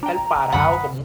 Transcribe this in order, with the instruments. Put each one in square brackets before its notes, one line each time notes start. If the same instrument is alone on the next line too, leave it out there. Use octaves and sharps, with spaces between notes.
[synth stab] D4 G5 [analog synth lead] A#5
[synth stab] C#2 F#2 D3 [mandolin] F#5 B5 D#6